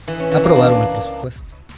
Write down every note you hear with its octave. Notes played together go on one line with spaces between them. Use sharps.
E3
C#4
E3
A#3
D4